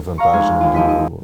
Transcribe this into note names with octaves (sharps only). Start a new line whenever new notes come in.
F5 A#5 C#6
F1 G#3 G#5 F6
D#2 F4
F2 F3 D#5 B6
D#5